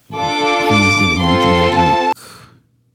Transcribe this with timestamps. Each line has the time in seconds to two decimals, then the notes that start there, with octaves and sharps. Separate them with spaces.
0.16 D4 F4 A4 D6
0.68 D6
1.21 C4 F4 A4 C6
1.73 A5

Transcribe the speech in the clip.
Ездили они на день рождения к